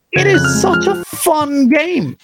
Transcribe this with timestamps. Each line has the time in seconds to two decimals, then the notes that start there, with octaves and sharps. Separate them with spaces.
0.16 C#3 G#6
0.34 F2 F#6
0.44 F6
0.54 G#3
0.73 F3 F6